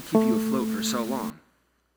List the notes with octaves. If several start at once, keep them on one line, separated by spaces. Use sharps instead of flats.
A3